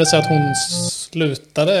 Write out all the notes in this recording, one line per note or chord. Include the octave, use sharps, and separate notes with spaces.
A#2 F3 G5
A#2 F3